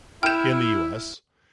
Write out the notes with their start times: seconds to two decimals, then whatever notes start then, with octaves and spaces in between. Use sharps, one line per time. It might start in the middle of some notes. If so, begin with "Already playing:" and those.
0.23 E4 G5 F6 G6 E7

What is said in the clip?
in the U.S.,